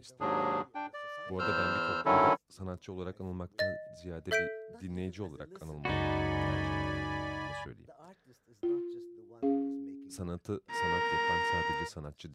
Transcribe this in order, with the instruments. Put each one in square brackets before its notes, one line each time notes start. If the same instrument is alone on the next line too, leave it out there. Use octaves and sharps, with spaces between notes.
[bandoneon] D#2 G#2 F#3 D4 G#4
D4 G5
D5
E2 C5 E6 F6 G6
D3 D#3 F#3 C#4 E4 A4
[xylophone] D#5 A6
A4 E5 G6 B6 D7
[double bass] C#2 F#2 [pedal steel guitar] D#4 F#4 [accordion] D5 G#5 B5
[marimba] F4
C#4 G#4 F5
[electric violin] A#4 A#5